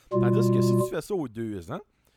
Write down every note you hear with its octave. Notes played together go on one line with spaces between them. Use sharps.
B2 G3 F4